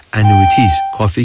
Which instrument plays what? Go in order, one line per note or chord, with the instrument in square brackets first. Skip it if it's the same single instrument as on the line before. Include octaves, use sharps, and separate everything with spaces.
[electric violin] G5